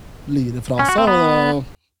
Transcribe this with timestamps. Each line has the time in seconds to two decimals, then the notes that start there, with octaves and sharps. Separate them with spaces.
0.79 C#4
0.89 F#4
0.98 C4
1.07 B3